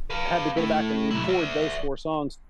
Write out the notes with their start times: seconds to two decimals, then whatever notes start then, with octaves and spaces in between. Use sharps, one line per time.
0.10 B4 F5
0.57 A3 E4
1.11 B1 E4
1.25 D5 E5